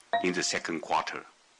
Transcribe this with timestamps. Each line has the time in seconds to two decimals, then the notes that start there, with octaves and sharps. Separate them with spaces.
0.13 F5